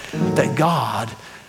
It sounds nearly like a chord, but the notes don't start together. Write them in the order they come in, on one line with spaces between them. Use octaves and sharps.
D#3 A#3 F#3 A2